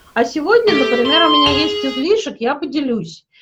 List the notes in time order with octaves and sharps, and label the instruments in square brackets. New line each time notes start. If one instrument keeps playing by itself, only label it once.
[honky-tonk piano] A3 [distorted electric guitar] G4
[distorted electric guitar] C6
[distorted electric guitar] G#4 [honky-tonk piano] F7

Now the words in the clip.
А сегодня, например, у меня есть излишек, я поделюсь.